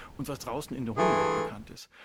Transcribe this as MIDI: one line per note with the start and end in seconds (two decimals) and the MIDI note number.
0.98 1.45 43
0.98 1.45 52
0.98 1.45 57
0.98 1.45 68
0.98 1.45 69
0.98 1.45 84